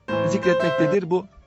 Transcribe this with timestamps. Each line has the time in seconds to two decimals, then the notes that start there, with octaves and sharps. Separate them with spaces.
0.08 A2 E3 C5
0.43 C5
0.60 C5 E5
0.78 D3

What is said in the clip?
zikretmektedir bu